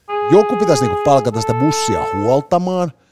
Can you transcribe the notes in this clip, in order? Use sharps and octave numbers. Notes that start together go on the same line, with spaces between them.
G#4
A4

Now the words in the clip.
joku pitäisi niinku palkata sitä bussia huoltamaan,